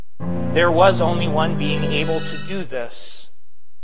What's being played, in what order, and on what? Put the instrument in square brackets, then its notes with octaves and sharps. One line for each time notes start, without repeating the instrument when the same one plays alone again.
[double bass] F2 [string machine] A#2
[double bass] D3 G3
[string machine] D#2 B4 G#6
E6 F#6 A#6